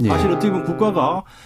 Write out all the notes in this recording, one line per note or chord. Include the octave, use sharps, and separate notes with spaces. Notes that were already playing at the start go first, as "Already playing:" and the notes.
C3 D#3 G#4